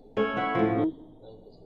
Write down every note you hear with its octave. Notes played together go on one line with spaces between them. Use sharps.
A3 C#4 C#5
E4 C#5 E5 F#5
A2 F3